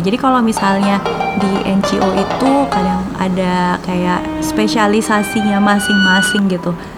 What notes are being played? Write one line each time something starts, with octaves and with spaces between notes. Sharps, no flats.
A#5
C4
A#4
G5
C4
A#4
D5
F#4
D5
E3
A#3
G#4
D#4
G5
F#6